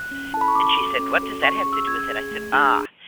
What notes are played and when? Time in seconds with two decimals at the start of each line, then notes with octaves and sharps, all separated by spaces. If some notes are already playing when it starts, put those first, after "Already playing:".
Already playing: F#6
0.11 C#4
0.33 E4 A5
0.37 A4 B5
0.48 C#6
0.55 C#4 D6
0.77 F#4 A4
0.99 C#4
1.21 F#4 A4
1.43 C#4 C#6
1.58 C#6
1.66 G#4
1.73 E6
1.87 C#4 G#6
2.10 G#4
2.31 A3
2.53 D4 G#4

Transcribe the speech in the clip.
And she said, "What does that have to do with it?" I said, "Ah,